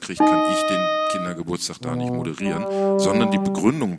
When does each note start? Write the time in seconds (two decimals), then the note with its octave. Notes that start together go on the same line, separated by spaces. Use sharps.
0.20 D#4 D#5
1.82 B2
2.42 G3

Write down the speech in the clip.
kriegt, kann ich den Kindergeburtstag da nicht moderieren, sondern die Begründung,